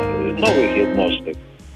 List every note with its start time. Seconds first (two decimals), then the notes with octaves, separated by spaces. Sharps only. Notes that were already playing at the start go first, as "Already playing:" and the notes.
Already playing: G#2 D#3 A#3
0.45 F#2 F3 C4 D#4